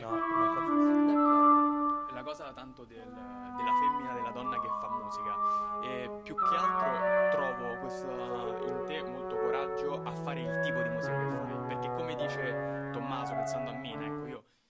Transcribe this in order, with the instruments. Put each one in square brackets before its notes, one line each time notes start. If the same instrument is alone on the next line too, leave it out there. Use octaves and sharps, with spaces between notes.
[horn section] E4 [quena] D6
[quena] C#6
D6
[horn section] D4
[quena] E6
D6
[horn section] B3
[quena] B5
[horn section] G#3
[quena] D6
C#6
B5
B5
D6
E6
[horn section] F#3 [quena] D6
[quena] C#6
E5
D5
[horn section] F#3
[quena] C#5
B4
A4
G#4
A4
[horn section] E3
[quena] C#5
[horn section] C#3
B2
[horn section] C#3 [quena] D5
[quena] F#5
E5
[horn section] D3